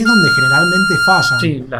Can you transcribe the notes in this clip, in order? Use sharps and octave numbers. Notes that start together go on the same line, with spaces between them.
F6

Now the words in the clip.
es donde generalmente fallan Sí,